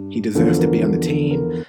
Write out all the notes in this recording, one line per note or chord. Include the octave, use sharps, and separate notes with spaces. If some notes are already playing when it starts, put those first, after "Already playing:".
Already playing: G2
E2 D3 F3 A4
A#4
A4
A4
A#4